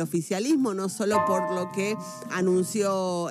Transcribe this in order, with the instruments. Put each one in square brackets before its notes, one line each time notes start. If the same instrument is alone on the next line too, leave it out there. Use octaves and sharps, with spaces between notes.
[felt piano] D#5 A5 C6